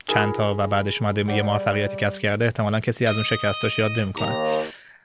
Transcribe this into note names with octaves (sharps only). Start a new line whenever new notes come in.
D#4 F4 G#4 A#4 B5 G#6
G3 C5 D5 F#5
D#5
D#2 A#5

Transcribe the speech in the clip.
چند تا و بعدش اومده یه موفقیتی کسب کرده احتمالا کسی از اون شکستاش یاد نمی‌کنه.